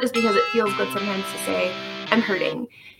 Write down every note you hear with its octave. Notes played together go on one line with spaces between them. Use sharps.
G#4 E6 E7
C3
G3 E4
D#3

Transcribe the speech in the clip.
just because it feels good sometimes to say I'm hurting.